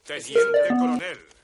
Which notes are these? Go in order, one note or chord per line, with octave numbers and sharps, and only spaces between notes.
A#4
D5
B3